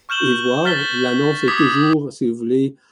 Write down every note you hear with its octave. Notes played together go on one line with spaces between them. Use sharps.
C#6 F6 G6 E7 F#7 G7
F6 A6 B6 G7
D6 D#6 G#6 B6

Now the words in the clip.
et voir. L'annonce est toujours, si vous voulez,